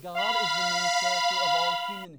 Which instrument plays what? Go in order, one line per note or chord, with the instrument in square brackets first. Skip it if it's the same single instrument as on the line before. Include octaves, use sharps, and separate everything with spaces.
[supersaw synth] F5 B5